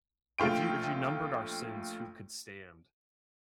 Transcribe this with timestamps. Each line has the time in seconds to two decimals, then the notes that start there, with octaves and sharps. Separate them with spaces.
0.38 A#1 A3 F4 G5 D7